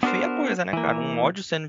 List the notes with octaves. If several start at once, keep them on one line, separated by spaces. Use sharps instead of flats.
B3 D4 F#4 A#4 C5
E3 A#3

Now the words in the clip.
feia a coisa, né, cara? Um ódio sendo